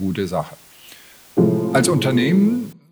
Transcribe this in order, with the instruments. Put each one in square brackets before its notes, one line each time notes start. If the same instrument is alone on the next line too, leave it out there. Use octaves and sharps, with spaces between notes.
[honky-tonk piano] A2 C3 E3 F3 G#3 A3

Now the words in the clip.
gute Sache. Als Unternehmen